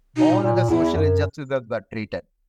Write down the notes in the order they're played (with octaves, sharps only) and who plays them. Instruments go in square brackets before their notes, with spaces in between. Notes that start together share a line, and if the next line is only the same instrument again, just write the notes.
[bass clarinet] B2 [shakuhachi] D#4
[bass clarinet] A#2
A#2
A#2
[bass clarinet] E2 [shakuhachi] E4
[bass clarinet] F#2